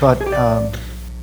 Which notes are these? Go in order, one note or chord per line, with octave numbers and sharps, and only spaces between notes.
G#4
G4
D5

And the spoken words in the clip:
But um,